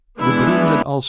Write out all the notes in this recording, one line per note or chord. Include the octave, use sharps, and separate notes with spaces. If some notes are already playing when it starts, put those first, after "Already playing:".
E3 G#3 B3 D4 E4